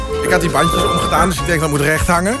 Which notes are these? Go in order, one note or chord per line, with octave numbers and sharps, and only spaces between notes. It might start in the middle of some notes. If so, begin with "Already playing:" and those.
A4
A1
D6
G#1 D#2
D2 F3 A3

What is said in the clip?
Ik had die bandjes omgedaan, dus ik denk dat moet recht hangen.